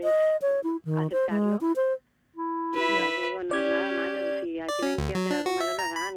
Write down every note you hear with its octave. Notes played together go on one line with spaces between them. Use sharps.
D#5
C#5
E4
D#3
C5
G#3
E4
C5
E4
B4 E5
C#4 G4 D5 G#6
D5
C#4
D2
F#3
D4
F#4
E5
A#5
B5